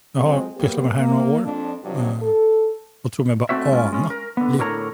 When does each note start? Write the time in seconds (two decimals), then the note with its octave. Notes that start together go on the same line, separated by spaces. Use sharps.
0.16 F2 F#3 G#3 C4
0.57 F#3 A#3 B3 G4
0.98 A#3
1.44 F2 D4
1.83 G2 C3 D#3 F3 F#3
2.21 A4
3.49 A3 C4 F#4 C#5 E5
3.71 G#3 C#4 D#4 F4
3.93 G#3 C#4 F4
4.10 A#4
4.37 D3 B3
4.59 A2 D3 A#4 C#5 A#5